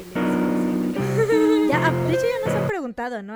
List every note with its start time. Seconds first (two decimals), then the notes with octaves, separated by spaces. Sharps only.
0.15 F#3 B3 D4 D#4 F4 A#4
0.96 C3 G3 G4
1.32 D#4
1.72 C3 F3 A3 F4 C5 A#5
2.13 C5
2.45 A2 C#3 F3 B4 C#5 D#5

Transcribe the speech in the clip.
Stylinson, sí, güey. Ya, ah, de hecho, ya nos han preguntado, ¿no?